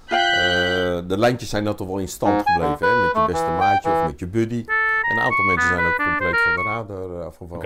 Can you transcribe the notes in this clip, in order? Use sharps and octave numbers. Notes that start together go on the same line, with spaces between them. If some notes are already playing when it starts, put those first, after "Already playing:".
F4 F5 G5 F#6 G6 B6
G#2
G#5
D3
B4
A3
E3
G5
E3
A4
A#5
C#6
B3
B4
D4
C5
A#4
C#6